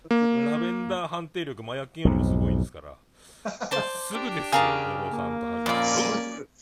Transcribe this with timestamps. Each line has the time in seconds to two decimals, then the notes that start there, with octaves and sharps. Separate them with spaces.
0.11 A#3
2.05 B1 F2 G#2
3.71 C5 D5 A5
4.12 D4 G4
4.52 C#3 G#4 A#4 A5
5.12 A#3
5.66 F2 A#2 C#4 F4 D5 B5